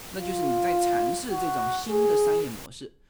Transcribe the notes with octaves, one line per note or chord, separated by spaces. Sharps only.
F4
F#4
G#4